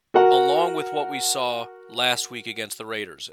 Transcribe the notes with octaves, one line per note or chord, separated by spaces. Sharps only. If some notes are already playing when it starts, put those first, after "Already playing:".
F#4 A#4 F#5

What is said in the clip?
along with what we saw last week against the Raiders.